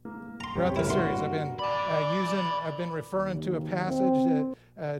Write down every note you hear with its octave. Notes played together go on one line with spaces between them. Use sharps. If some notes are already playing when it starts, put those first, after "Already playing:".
A#3
A#5 C6
C2 F#2 C3 G4 C#5
C#2 C#3 E3 A#3 E4 A#4 B4
G2 F#4 C6
D5 G#5 B5
D#2
C4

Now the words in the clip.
Throughout this series, I've been uh, using, I've been referring to a passage that uh,